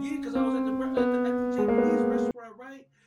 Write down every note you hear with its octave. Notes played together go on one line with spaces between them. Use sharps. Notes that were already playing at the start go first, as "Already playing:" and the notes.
Already playing: C#4
C4
B3
G#3
A#3
B3